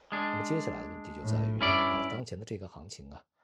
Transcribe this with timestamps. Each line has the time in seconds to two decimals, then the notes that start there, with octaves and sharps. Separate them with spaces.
0.12 G#3 D4
1.22 A2
1.61 G2 C#4 E4 D5